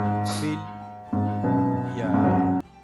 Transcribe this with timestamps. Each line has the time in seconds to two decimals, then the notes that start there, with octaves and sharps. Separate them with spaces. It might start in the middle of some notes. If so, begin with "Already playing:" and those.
Already playing: G#2
1.13 G#2
1.43 F#2 B2
2.03 F#2
2.14 G#2
2.24 C#3 F#3